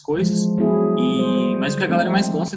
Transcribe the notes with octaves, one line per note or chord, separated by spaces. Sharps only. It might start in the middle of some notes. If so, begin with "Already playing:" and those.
E3 F3 G#3
F#3 B3 E4 G#4
G3 C5
C5
F3 A3 C4 D#4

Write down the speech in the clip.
coisas. E, mas o que a galera mais gosta